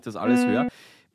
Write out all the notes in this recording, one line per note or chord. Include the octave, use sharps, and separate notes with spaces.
B3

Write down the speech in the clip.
das alles höre,